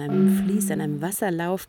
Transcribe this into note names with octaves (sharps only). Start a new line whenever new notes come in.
G3 F#4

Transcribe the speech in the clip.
einem Fließ, an einem Wasserlauf